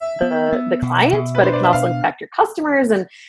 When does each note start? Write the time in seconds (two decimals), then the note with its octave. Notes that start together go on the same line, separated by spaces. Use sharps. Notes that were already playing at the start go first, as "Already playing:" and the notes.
Already playing: E5
0.22 B3
0.53 B3
0.82 B2
1.13 B2
1.35 B4
1.43 D4 C5
1.53 D5
1.63 E5
1.73 B2 F5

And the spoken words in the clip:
the the client, but it can also impact your customers, and